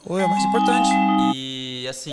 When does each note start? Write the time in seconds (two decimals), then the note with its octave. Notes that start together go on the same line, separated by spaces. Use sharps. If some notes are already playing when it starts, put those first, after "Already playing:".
0.19 G3 G#5
0.37 C4
0.55 D#4 G#5
0.64 G5
0.73 C4 F5
0.82 G5
0.91 G3 G#5
1.09 D#4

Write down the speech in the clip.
Ou é o mais importante. E assim.